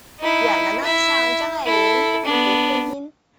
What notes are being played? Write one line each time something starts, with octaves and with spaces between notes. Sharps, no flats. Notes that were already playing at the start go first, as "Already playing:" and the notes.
D#4 E4
E4 E5
E4 A4
B3 D4